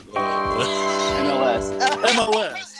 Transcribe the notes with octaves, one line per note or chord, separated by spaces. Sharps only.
G2 E4 D#5 G5 C6 C#6